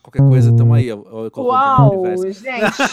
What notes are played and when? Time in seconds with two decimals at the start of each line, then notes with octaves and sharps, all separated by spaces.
0.19 C#3
0.29 C3
0.40 A#2
1.78 C#3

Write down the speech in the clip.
Qualquer coisa, tamo aí. Eu, eu uau, gente,